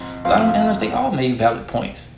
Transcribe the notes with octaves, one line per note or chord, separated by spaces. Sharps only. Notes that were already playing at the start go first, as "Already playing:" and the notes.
Already playing: G#2 F3 C4
G#2 F3 C4 F5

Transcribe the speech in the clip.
a lot of them analysts they all made valid points.